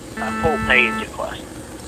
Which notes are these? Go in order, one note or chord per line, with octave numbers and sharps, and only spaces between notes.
A3